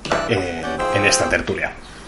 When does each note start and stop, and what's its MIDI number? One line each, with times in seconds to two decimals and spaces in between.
0.10 0.27 43
0.10 0.27 52
0.10 0.27 74
0.10 0.27 88
0.10 0.27 90
0.32 0.60 78
0.63 0.75 40
0.63 0.75 61
0.63 0.75 74
0.63 0.75 78
0.63 0.75 91
0.78 1.29 44
0.78 1.29 53
0.78 1.29 68
0.78 1.29 72
0.78 1.29 79
0.78 1.29 88